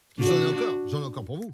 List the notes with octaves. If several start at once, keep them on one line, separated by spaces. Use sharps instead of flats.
D4 F#4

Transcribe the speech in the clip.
J'en ai encore, j'en ai encore pour vous.